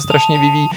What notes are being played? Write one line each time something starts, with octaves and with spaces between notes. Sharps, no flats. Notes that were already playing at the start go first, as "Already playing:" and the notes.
Already playing: D#6
A5 F7
A5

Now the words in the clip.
strašně vyvíjí